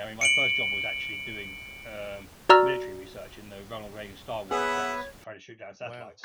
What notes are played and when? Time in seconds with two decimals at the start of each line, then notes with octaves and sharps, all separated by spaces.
0.21 C#7 D7 F#7
2.50 F#4 D5 A#5 E6 F6
4.51 B3 G#4 B4 C#5 E5 F#5